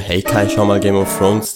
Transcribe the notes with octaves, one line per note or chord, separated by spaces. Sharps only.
C#4 D4 E4 D#5
B2 D#3 F#3 A3